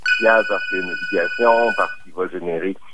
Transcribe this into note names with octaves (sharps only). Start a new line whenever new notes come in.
F#6 D#7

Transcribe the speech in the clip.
fiable parce qu'il y a une obligation, parce qu'il va générer